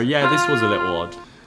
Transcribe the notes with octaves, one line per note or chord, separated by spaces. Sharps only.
F4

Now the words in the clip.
Yeah, this was a little odd.